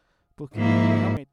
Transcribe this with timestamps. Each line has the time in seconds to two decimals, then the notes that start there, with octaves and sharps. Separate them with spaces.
0.55 G#2 F3 A#3 E4